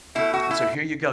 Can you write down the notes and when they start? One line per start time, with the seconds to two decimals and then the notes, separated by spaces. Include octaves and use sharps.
0.15 B2 A3 E4
0.33 F#4
0.51 E4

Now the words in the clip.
And so here you go.